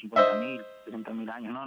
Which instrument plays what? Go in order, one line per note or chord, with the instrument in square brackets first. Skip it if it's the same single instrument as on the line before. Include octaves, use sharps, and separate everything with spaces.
[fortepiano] C5 D#5 E5